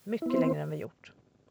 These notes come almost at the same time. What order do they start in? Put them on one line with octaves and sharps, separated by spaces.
E4 B3 C5 C4